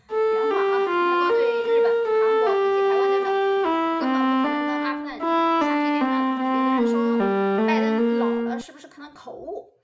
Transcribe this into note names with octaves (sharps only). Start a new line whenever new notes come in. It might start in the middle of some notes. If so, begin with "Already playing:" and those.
A4
G4
F4
A#4
A#4
A4
G4
G4
E4
C4
D4
E4
D4
C4
C4
A#3
G3
A3
A#3